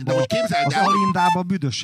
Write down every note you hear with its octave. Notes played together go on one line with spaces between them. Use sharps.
C5
E5
F5
G5
D6
C6
A5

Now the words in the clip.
de most képzeld Az el, hogy- Alindába büdös